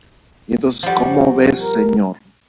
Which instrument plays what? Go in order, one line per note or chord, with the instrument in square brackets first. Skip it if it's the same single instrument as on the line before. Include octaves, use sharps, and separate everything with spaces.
[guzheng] F3 G3 [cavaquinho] F4 F#4
[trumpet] A#4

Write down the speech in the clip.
Y entonces, ¿cómo ves, Señor?